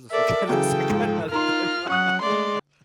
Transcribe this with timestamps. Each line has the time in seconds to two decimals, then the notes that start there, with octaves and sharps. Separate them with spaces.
0.11 A4 A#4 D5 E5
0.49 C#3 E3 F#3 G#4 A4 G5
0.90 G#2 F3
1.32 D#4 F4 A#4 A#5 C6 F6
1.90 F#3 C#4 F#5 C#6 D#6 F#6
2.22 G#3 A3 D5 C6